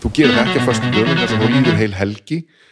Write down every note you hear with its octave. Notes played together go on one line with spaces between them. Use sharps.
B3
A3
F#3
B2
A2
B2
F#3
E3
F#3
A2
B2
C#3
E3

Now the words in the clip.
þú gerir það ekki á föstudugum vegna þess að þá líður heil helgi